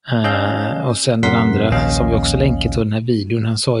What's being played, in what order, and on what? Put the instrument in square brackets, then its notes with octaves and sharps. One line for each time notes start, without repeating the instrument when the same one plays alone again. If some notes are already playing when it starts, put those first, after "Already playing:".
[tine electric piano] C#4 D#5 F5 A5 E6 G6
F#2 C3 A#4 F#5 C6 B6
A#1 D#2 C#4 D#5 F5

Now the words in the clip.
Eh, och sen den andra som vi också länkar till den här videon, han sa